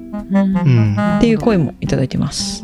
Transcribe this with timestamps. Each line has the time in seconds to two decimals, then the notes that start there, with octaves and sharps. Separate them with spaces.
0.13 G#3
0.34 G3
0.55 F3
0.77 G#3
0.97 G#3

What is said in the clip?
うん。っていう声もいただいてます。